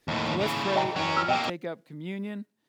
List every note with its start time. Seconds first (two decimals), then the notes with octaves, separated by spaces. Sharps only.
0.08 D#2 A2
0.41 C#3 E3
0.76 D#5 G5 A#5
0.96 F#3 C#4
1.17 E6 F6
1.28 B2 A#3 D#5 G5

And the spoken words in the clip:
So let's pray, and then we're going to take up communion